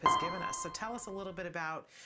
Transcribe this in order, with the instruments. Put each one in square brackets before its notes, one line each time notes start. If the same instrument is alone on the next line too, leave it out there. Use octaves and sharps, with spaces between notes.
[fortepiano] C6